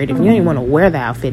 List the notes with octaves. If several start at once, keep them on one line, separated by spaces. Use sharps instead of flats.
A2 E3 A3 A#3 C4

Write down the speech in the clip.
it. If you don't want to wear the outfit,